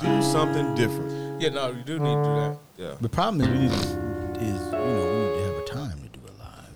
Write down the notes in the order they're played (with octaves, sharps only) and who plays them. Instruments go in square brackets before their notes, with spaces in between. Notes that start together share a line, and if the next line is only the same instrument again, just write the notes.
[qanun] C#3 D4 E4
[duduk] D3
[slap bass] E2 G2 [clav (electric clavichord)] C3 [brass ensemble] D4 F4 F#4
[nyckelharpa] G#4 C#5 [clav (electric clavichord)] E5